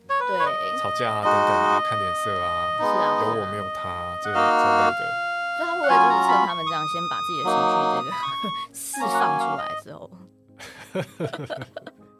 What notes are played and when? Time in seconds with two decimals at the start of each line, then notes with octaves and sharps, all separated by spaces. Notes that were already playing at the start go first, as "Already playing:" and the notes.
0.10 C#5
0.20 B4
0.40 C#5
0.46 D#5
1.23 G#3 D#4 F#4 D#5
2.79 G#3 B3 D#4
4.25 F#5
4.34 A#3 D#4 F#4 F5
5.83 F#5
5.89 F#3 C#4 F4 G#5
6.10 A#5
6.28 B5
6.48 C#6
6.67 D#6
7.45 F#3 A#3 D#4
8.12 B5
8.22 C#6
8.94 G#5
9.00 F#3 A#3 C#4 A#5
9.14 F#5
9.20 G#5
9.40 F5
9.58 D#5